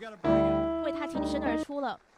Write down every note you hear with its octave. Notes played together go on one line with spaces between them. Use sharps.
D2 D3 G3 E4
D2 D3 G3 D#4
D#4